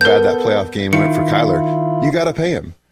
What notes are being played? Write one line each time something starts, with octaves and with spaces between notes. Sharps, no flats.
B3 A4 A#4 G6
D#3 E4 F4 C#7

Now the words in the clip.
bad that playoff game went for Kyler, you got to pay him.